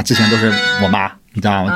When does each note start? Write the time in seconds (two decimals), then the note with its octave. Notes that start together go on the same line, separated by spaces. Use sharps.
0.13 C4 C#4 F4 E5 G#5 A#5
0.49 B3 B4 F#5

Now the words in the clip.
之前都是我妈，你知道吗？